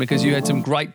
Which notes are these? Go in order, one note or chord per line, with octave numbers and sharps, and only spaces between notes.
F3 A3 D4
C3
F3 A3 D4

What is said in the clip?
because you had some great